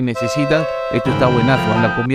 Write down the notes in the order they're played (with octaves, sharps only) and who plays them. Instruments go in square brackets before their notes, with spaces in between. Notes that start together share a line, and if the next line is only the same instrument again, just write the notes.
[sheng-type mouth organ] C5 E5
[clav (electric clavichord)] C#5
[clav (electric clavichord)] G#1 C#2 G#2 [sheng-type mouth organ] A#4 G5 B5
[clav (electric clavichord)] F3 A3 A#3 [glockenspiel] F7
[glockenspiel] A5 D#6 G6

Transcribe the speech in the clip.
necesitan. Esto está buenazo, a la combi